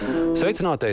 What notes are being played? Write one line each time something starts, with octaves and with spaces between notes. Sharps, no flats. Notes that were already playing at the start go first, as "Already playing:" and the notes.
G#2
C3
E3